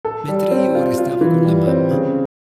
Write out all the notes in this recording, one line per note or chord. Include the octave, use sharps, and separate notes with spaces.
A4
G3
C4
F4
F4
E3
G3
C4
C#3